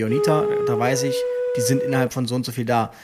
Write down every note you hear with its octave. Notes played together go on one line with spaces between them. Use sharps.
G#4
G#4
B4